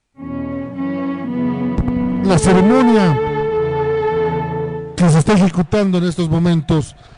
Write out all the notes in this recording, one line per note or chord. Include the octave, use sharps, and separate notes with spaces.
E2 B2 C#4
F#2 E3 C#4
F#2 C#3 E3 B3
F#2 E3 B3
D2 D3 A4
D2 D3
E2 C#3 E3 A4
E2 C#3 E3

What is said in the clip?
La ceremonia que se está ejecutando en estos momentos